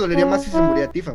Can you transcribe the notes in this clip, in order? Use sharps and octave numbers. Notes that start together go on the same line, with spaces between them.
C#4
E4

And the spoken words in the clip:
dolería más si se muriera Tifa,